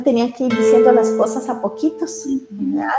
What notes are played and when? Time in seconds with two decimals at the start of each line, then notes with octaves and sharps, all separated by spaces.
0.50 A3 A4 C5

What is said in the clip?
tenían que ir diciendo las cosas a poquitos, y,